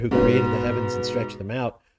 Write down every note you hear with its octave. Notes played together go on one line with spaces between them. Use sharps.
G#2 B2 B4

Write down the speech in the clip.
who created the heavens and stretched them out